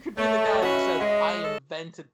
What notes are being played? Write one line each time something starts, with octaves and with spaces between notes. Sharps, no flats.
A3 C#5
D#5
C#5
C#4 F#4 B4 D#5
E5
G#3 D#5
A4